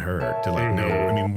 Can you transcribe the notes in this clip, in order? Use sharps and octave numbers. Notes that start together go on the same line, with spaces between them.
A#4 C#5 E5 A5
A#4 C#5 E5 A5